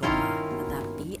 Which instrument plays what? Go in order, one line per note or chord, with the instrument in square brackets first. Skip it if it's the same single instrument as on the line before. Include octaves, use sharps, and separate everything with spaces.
[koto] D#3 A#3 C#4 E4 F4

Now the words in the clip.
rumah. Tetapi